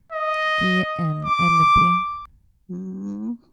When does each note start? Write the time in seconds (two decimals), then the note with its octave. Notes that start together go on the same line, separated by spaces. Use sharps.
0.12 D#5
1.25 D6